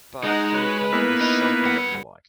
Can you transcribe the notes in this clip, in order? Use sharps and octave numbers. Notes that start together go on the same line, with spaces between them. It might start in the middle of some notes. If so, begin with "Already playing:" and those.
G#3 D#4 F#5
F#4 B4 C#5
A#3 B3 E4
D#4
G2 F#5